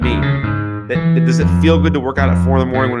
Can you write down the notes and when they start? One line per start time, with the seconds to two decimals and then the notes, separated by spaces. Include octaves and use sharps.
0.01 D2
0.22 C#3
0.43 G#2
0.95 E3
1.41 F2
2.17 F2
2.74 A2